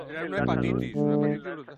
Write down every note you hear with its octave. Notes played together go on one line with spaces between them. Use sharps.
B1
D3 G#3